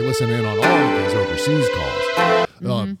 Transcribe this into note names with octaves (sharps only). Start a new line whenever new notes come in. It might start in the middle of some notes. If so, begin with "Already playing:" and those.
Already playing: A4
C3 G3 D4 G4 B4
C5
E5
F3 A3 C4